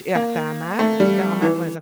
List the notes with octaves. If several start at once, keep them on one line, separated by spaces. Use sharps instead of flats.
A#3
A3
G3
E3